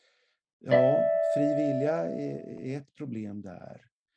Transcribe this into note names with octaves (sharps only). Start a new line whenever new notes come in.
D5 E5